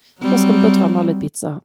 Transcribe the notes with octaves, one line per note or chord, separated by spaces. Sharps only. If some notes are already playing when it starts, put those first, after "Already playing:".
F#3 G3 C4